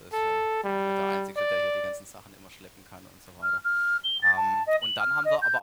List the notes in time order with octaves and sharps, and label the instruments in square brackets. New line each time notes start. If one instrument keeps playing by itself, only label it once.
[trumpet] A4
G3
D5
[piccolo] F6
F6
G7
A6
A5
D#5
F#7
F6
D#5
G6